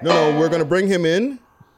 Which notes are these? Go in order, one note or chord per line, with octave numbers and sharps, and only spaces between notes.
A#3 B3 F#4 D5 G#5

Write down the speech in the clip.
No, no, we're gonna bring him in,